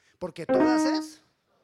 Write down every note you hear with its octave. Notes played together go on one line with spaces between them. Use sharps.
C4
F#4
D#4